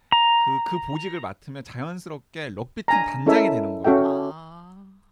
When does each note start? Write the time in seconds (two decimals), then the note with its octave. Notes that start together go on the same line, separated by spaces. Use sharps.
0.12 A#5
2.88 D4 G#5 A#5
3.26 C#4 E4 A4 A#4 D#5 E5
3.84 C#4 F#4 A4 E5 G5